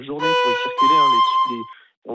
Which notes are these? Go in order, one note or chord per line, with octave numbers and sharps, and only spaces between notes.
B4
C6